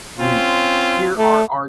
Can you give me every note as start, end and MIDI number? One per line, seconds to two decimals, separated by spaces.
0.20 1.12 60
0.20 1.12 61
0.20 1.12 65
1.17 1.44 57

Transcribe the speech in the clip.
3. Here are our